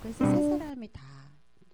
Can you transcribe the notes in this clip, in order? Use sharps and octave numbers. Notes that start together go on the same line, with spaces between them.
B2 G3 C4 D4